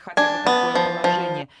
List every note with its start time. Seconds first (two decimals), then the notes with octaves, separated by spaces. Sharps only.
0.17 D4 G#5
0.47 B3
0.75 F3
1.04 F3